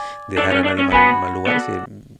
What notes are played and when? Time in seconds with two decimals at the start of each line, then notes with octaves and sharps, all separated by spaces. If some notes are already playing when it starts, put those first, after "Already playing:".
Already playing: D5 G#5
0.37 D4 A4 C#5 E5
0.52 C#4
0.65 D4
0.78 C#4
0.92 B3 F#4 C#5 G#5 B5
1.47 B3 F#4 A4 D5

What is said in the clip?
dejar a nadie mal en mal lugar, si,